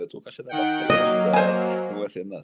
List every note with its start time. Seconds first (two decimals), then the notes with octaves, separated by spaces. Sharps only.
0.49 D#3 F#5 G5
0.90 F#3 A#3 D#5
1.33 C5 G#5